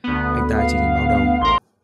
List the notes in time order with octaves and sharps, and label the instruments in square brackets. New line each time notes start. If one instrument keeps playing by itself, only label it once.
[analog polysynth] D2 B3
[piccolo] F5
[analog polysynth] A1 A#4 [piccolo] C6